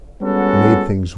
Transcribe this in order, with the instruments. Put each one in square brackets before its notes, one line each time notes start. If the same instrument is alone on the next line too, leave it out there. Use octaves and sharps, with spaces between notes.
[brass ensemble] G3 G#3 B3 C#4 F#4 A4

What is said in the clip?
made things